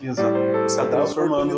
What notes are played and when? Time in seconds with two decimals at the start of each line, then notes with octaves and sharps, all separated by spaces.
0.17 A2 G3 D5
0.35 C5
0.54 A4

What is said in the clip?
Exatamente. Você está transformando